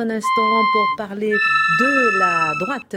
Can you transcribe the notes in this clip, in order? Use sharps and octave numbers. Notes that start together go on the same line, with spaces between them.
C6
E6 A6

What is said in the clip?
un instant pour parler de la droite